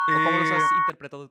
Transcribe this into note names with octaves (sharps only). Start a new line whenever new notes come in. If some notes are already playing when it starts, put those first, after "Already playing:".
Already playing: A#5 C#6 F#6
A#6
C#7
A#5 C#6 F#6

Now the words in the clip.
¿O cómo los has eh, interpretado